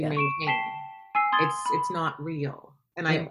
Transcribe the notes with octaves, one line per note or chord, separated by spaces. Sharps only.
C#6 D7 E7
G5 A5 B6 C7 E7 G7
G#5 E6 C7
C6 D#6 G#6 A6 G7
B5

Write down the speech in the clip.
Yeah. maintain. It's it's not real, and Yeah.